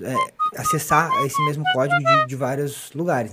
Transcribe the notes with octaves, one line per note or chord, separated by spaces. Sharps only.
C6
D#6
D#6
D6
C6
C#6
C#6
C6
F#5
F5
E5
D#5